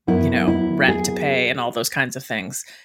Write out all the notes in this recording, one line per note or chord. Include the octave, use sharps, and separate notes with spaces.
F#2 F#3 B3 E4
E4
G#4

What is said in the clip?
you know rent to pay and all those kinds of things.